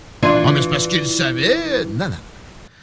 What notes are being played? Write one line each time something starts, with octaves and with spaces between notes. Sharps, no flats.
E3 D4 F4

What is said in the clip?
Ah, mais c'est parce qu'il savait. Non, non, non, non. non.